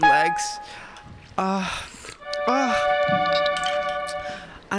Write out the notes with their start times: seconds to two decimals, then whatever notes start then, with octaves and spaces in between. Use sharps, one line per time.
0.03 G#5
2.22 D5 F#5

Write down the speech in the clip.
legs. Ah. ah. I